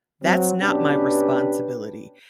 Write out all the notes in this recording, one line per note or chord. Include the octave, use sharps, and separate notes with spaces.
F#3 C4
B2 C#4 D4 G4 B4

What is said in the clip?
that's not my responsibility.